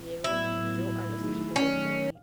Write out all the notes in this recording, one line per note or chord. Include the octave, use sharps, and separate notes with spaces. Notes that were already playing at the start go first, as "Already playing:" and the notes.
A2 F#3 B3 E4
D#3 F#3 A3 D#4 G#4
C#4